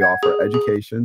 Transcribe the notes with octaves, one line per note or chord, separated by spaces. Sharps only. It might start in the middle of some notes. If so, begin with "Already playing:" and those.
Already playing: F#5 G#6
G#4
G#4